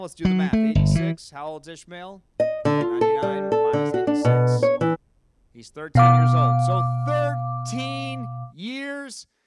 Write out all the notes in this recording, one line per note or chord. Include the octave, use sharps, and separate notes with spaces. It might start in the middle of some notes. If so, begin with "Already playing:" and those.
F#3
A3
G1
E3
D#5
D3
F4
A4
G3
A4
D3
F#4
D4
B2
C#5
E3
B2 F5 D6